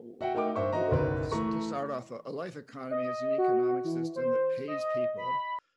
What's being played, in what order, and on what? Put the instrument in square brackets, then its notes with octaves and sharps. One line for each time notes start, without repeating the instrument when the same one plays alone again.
[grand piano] F#4 E5 F#5 G5
A3 D#4 A#4 G5 D6
G2 C5 E5 C#6
F#4 C5 D#5 A#5
F#1 B1 B4
E3 A3 A#5 C#6
[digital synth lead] D#5
F#4
E3
C5
D#5
B5